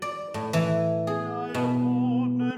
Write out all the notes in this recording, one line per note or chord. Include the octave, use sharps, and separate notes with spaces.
D5
A2
E3
G#4
B2